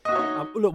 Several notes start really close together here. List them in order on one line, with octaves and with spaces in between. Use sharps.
D#5 F#4 E5 C#5 D#4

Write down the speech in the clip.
Um, look,